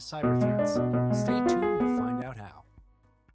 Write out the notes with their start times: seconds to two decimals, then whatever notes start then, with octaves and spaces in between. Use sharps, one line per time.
0.23 B2
0.41 G#3
0.59 D4
0.75 B2
0.93 B2
1.10 G#3
1.28 B3
1.46 F4
1.62 G#4
1.80 B3
1.97 B3